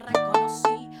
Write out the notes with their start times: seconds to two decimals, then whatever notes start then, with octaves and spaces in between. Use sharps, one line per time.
0.14 D5
0.34 A4
0.65 A4